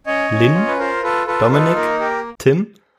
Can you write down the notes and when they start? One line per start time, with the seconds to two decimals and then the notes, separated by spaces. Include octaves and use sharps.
0.06 C#4 C#5 D#5
0.31 C#4
0.55 F4
0.68 B4
0.79 F4 A#4 C5
1.03 F4 A4 B4
1.27 F4 A4 B4
1.51 D#4 A4 B4
1.76 A#3 A#4
2.00 G4 A#4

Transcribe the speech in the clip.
Lynn, Dominik, Tim,